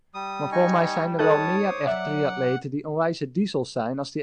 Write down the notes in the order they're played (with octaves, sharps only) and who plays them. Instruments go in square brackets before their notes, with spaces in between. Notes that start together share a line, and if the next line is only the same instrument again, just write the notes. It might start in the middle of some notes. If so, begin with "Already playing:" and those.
[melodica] G3 [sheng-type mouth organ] D#6
[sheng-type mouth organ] D#4 G#5 C#6 [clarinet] D#5
[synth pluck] D#4 A4 F#6 [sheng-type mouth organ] C#5 D#6 [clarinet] A5
[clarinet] C5 [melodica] D6
[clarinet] F#3 [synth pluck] D5 E5 [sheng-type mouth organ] F#5